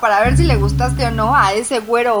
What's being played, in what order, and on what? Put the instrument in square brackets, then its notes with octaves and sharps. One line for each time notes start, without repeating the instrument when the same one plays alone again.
[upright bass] C2 C#3